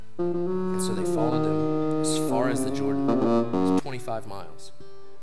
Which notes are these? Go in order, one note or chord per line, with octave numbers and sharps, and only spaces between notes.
F3
F3
F#3
F#3
F3
D#3
D#3
C3
C#3
C3
C#3
A#2
C3
A2
A#2
F#2